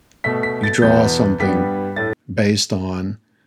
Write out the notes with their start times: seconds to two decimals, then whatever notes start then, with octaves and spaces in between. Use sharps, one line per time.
0.24 B2 A3 B6
0.43 B6
0.63 A6
0.82 E2 B2 B3 G6
1.39 G2 G3 B3 B6
1.96 A2 A3 A6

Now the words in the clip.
you draw something based on